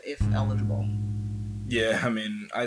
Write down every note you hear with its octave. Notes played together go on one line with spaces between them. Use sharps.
A#1 G#2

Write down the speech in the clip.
if eligible. Yeah, I mean, I